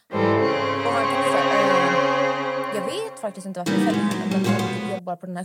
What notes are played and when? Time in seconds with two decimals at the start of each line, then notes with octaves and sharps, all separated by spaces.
0.12 G#2 E3 G3 A4 C5
0.41 C#3 C4 C5 C#5
3.66 C#3 E3 G3 A#3 B3 D#4
3.90 G#3 B3
4.11 F#3
4.31 G3
4.44 F3 G#3 F#4 G#4 C#5 F5
4.59 B3